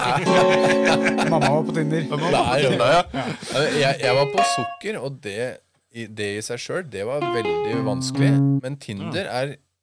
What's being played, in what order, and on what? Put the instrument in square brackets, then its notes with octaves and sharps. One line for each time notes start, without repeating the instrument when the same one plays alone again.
[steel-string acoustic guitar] A3 C4 C#4 F#4 C#5 G5
[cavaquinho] G#4
[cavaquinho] C#5 [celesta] F5
[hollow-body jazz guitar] F4
G#4
C3
C#3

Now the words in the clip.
mamma var på Tinder. Nei, Tinder, ja. Jeg, jeg var på sukker, og det det i seg sjøl, det var veldig vanskelig. Men Tinder er